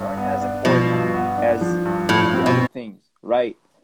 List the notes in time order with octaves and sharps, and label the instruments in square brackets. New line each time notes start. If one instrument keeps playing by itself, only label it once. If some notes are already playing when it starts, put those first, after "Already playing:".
Already playing: [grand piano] G2
B3
D4
[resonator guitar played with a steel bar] B2 [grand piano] F3
[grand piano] G2
B3
D4
F3
G2
[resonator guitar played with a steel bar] A2 [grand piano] F3
[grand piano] C4
[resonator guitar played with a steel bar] B2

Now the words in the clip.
aren't as important as the other things, right?